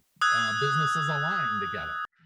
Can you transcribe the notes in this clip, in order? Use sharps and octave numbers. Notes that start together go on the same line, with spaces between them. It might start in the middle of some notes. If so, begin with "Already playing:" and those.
D#6 E6 F#6 G#6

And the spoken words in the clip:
uh, businesses align together.